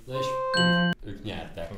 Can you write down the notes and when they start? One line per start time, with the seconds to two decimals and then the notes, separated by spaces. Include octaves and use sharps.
0.14 C5
0.54 F3 G6 F#7